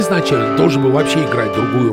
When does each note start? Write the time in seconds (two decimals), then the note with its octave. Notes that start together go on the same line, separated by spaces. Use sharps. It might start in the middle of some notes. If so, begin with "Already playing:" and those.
Already playing: F3 A3 G4 A4 D5
0.19 C#4
0.31 E5
0.46 C#3
0.72 A3
0.99 F3 D5
1.26 C#4 D5
1.53 C#3 D5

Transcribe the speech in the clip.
изначально должен был вообще играть другую